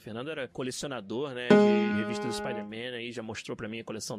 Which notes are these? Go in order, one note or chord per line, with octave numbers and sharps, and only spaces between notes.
G#3